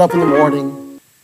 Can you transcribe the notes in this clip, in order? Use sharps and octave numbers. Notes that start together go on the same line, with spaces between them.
A#4
F4
G#4
C#4
C#5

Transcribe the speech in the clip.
up in the morning,